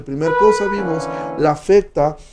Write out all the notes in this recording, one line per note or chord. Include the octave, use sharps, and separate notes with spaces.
A#4 B4
D3 E3 A#3 C#4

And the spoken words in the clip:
Primera cosa vimos, la afecta